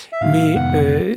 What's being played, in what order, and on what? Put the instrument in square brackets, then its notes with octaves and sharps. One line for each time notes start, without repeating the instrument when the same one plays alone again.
[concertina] E5
[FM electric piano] A2 F#3 A#3 D#4 F#4 [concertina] F5
[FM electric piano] F2 C3 D#3 G#3 B3 [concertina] F#5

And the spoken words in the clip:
mais euh,